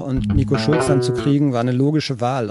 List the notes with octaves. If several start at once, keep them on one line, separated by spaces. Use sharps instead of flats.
G#2
G2
G#2
A2
B2
C3
B2
A2